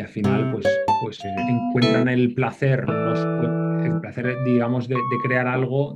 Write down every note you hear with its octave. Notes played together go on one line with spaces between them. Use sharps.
C3
C#5
A5
F5
B3 F5
G#3 A#3 E4 A4 B4 E5
E3 A4 D5
D5
C#6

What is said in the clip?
al final, pues, pues encuentran el placer, nos, el placer, digamos, de, crear algo